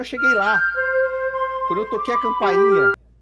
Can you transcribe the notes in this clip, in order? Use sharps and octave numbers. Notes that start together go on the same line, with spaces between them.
F6
G6
C5
C5
C6
C6
D6
B5
G4
F6